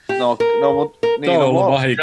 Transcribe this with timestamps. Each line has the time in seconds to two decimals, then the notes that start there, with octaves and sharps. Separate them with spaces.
0.09 G4
0.40 A#4
1.03 A#4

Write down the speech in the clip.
No, no mut, Niin, Tuo on ollut no, vahinko.